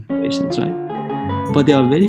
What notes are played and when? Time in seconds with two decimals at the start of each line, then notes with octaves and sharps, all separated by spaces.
0.10 F2 C#4
0.30 F2
0.50 D3 F4
0.70 D3
0.89 D2 G#4
1.09 C#3 G#4
1.29 D2 B4
1.49 D2 A4
1.69 D3 G#4